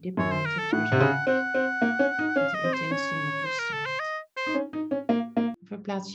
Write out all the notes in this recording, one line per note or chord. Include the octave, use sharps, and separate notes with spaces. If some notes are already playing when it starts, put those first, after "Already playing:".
F#2 C#5
C5
A#4
A4
A2 F#5
C3
C#3
C4 F#5
C4
A#3
C#4
D#4
C#4 F5
D#5
C4
C5
C#4 C#5
C5
A#4
A4
C5
D#5
C5
D#4
C#4
D#4
C#4
A#3
A#3